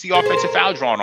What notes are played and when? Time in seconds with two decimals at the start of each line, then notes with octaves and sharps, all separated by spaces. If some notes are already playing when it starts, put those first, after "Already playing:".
0.15 G#4
0.26 C5
0.37 A#4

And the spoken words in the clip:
the offensive foul drawn